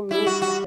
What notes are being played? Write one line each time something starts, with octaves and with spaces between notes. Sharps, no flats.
G3 E4
F#4
F#4